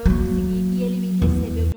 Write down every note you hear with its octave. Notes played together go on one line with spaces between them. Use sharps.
F#3 A#3
E2